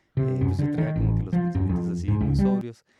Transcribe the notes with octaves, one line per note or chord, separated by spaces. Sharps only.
C3
F#2
D3
D#3
A1
F3
F#2
F2
G#2
C#2
G3